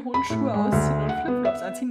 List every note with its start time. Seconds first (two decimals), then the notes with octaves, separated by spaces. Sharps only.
0.14 B5
0.30 A2
0.54 G#3
0.72 D2
1.09 F#5
1.28 B3
1.45 E5